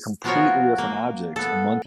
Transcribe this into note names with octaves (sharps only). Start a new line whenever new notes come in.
F3 B3 F4 F#4 A#4 C#5
A#3
B3 A4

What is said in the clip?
completely different object a month